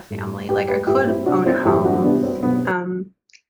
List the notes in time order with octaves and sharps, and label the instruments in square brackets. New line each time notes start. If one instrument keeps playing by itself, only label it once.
[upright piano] A2 G3
A2 G3 G4 B4
G4 B4
A2 G3 E4 G4
C4 E4
C3 G3 D4 F#4
C4 E4
A2 E3 G3 E4 G4
D4 F#4
C3 G3 B3 D4
C4
B2 F#3 B3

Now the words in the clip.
family, like I could own a home. Um,